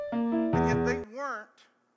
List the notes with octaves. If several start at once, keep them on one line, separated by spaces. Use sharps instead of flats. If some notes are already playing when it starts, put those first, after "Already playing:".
Already playing: D5
A#3
E4
E2
E2